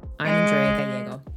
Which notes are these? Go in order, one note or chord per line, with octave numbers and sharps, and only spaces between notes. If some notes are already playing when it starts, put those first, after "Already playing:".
G#3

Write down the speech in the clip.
I'm Andrea Gallego.